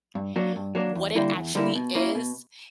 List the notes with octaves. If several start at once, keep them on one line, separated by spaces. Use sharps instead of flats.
G2
F#3 A#3 D4
G2
F#3 A#3 D4
E2
D3 G3 A#3 E4
E2
D3 G3 A#3 E4
B2
A#3 C#4 E4
B2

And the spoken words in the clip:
What it actually is,